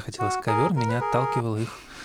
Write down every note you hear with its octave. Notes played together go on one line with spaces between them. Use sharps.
F#4
G#4 A#4
A#4
B4
G#4 A#4